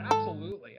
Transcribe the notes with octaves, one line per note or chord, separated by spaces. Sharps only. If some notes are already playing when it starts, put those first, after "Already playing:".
Already playing: G#2 D#3 F#3
A4